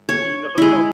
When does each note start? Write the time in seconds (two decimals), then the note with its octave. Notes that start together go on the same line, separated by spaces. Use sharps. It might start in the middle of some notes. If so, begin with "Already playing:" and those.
0.09 C#5
0.58 G#3 E4